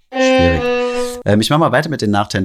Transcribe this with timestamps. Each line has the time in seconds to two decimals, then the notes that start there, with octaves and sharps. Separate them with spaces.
0.13 C4
0.56 B3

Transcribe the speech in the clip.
schwierig. Ähm, ich mache mal weiter mit den Nachteilen.